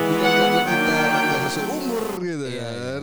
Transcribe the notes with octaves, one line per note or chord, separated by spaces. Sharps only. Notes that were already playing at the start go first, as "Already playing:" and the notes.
Already playing: E3 G#3 B3
F#5
D#3 F#3 A#3 D4 G5
F#3 A3 C4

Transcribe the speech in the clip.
bukan karena kita nggak sesuai umur gitu Iya, kan.